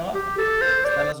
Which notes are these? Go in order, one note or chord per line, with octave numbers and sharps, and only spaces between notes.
G4
A4
C5
D5